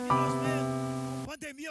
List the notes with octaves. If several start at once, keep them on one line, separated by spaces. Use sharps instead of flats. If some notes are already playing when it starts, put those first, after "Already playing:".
Already playing: B3
C3 B5 D6
C3
C3